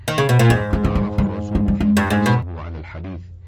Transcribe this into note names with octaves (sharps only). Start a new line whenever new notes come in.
D#3
C#3
B2
A#2
G#2 E3
G#3
E3
G3
G3
G#3
G3
G#3
G2
G#2
B2